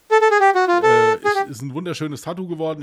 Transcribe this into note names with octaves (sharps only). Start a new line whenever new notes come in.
A4
A4
G#4
G4
F#4
F4
A4
G#4
G4